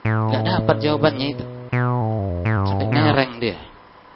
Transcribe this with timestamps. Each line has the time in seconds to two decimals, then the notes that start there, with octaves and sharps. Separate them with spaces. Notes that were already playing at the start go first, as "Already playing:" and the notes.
0.05 A2
1.17 B2
1.73 B2
2.01 A2
2.19 G2
2.29 F2
2.45 A2
2.57 G2
2.85 A2
2.92 B2
3.00 A2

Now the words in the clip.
Nggak dapat jawabannya itu. Sampai mereng dia.